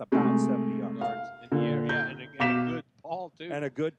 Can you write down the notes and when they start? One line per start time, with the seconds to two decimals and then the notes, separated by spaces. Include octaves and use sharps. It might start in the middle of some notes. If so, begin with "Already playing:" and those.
0.12 C3 G#3 A3
1.01 F5
1.51 A#2 D3
1.89 G6
2.39 B2 F5 D6 B6 E7